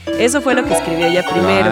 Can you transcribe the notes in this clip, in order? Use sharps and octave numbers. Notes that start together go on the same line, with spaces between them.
E4 D5
C#4 D4 E4 C5
B4 E5 F#5 G#5 A#5
G5 F#6 C#7 F7 G7
A4 C#5 F#5 A#5 C#6